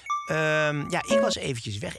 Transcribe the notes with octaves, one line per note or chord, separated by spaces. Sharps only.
D6 C#7
A3 C#5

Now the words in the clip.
ehm, ja, ik was eventjes weg.